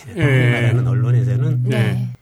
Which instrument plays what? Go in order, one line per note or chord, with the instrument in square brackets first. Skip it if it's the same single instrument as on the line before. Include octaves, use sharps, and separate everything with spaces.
[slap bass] B2 D4